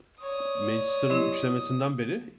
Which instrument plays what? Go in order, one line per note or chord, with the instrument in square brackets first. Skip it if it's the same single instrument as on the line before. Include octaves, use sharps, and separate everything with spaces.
[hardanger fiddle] C#5 D5 [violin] D#6
[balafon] F#3 E4 G4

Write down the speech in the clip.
Manchester'ın üçlemesinden beri